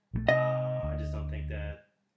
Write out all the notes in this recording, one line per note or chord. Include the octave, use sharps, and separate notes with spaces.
A#1 E3 A3
C3 D#5
D2